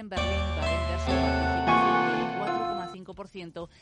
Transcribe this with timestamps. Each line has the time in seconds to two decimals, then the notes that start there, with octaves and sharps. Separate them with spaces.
0.17 D#2 D5 G5 C#6
0.62 E5 C6
1.07 C3 A3 A4 A#4 C#5 F#5
1.67 E3 A#3 F4 G4 G#5 C#6
2.47 F4 E6